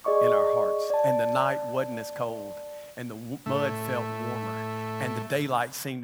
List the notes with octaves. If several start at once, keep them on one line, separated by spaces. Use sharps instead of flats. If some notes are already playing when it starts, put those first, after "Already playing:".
G#4 D5 D#5 C#6 D6
D5 A5
A2 A3 E5